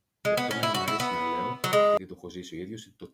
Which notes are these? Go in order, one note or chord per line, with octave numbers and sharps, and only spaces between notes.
G#3
B3
C#4
E4
F#4
E4
B3
F#3
G#3